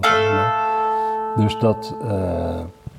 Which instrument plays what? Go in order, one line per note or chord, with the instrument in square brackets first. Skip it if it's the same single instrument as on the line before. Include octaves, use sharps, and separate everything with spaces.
[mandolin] A3 A4 F5